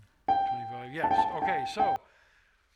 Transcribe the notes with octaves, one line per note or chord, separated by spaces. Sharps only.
G5
A5
G5
A5
G5
G5